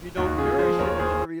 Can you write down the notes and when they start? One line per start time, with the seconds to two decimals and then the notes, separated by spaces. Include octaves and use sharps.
0.17 D#2 D#4 F#4
0.38 C#3 F4 G#4
0.58 F3 G#4 C5
0.79 D#2 A#4 C#5
1.00 D#2 G#4 C5